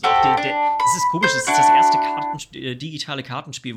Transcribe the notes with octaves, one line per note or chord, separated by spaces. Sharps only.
F#4 G4 A4 C5
D4
B5
C5 G6
D4 E4 F#4